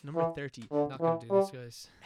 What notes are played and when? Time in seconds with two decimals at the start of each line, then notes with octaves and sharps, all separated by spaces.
0.15 E3
0.72 D3
1.01 E3
1.30 G3